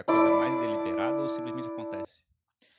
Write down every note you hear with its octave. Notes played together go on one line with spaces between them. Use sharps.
D4 E4 D5